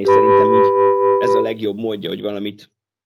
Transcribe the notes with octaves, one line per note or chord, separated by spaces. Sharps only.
G4 B4 B5